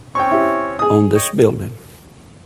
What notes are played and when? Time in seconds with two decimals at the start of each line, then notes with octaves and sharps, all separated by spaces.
0.15 C4 C#4 C#5 G5 C#6
0.31 E4 G4
0.79 G#4 D#6
1.15 C#5 D#5 G5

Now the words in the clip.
on this building.